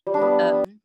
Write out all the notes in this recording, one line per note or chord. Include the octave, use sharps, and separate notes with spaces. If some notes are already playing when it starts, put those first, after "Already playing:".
G3
D4
B3